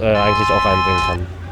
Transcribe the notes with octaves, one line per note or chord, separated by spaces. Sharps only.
G#5 C6 E6 A6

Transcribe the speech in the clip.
äh, eigentlich auch einbringen kann.